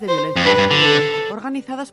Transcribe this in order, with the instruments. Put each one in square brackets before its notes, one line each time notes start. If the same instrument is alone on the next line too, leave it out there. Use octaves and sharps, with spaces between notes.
[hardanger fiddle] C5
[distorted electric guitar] F2
[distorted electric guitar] G2 [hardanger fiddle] B4
[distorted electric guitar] G2
D3
[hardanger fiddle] A4